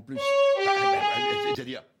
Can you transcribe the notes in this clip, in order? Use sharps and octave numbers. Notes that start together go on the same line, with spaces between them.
C#5
G4
G#4